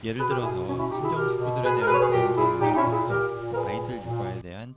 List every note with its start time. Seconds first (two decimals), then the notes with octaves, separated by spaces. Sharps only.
0.18 B2 G#4 B4
0.30 G4 A#4
0.42 B2 E4 G#4
0.66 B2 C#4
0.78 C#4 E4
0.91 B2 D#4 G4
1.03 E4 G#4
1.15 B2 G4 A#4
1.39 B2
1.64 B2 G#4 B4
1.82 A#4
1.87 B2 G#4 B4
1.94 C#5
2.00 G#4 B4
2.11 A#2 G4 A#4
2.35 A#2 E4 G#4
2.61 A#2 D#4 G4
2.72 D#4
2.76 C#4 E4
2.84 A#2
2.92 E4 G#4
3.08 A#2 G4 A#4
3.32 A#2
3.53 A#4
3.56 A#2 G#4 B4
3.80 A#2
4.04 A#2